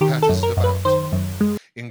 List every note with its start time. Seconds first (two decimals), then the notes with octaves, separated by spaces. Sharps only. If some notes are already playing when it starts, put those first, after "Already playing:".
0.01 D#3 G4
0.22 A4
0.29 F#2
0.43 A#4
0.57 F#2
0.64 B4
0.85 D#3 C5
1.12 F#2
1.41 G#3